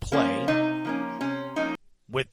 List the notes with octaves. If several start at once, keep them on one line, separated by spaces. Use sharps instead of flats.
F3 A#3 C#4
C3 D#4
F3 A#3 C#4
C3 C#4
F3 A#3 C#4 D#4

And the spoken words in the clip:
play with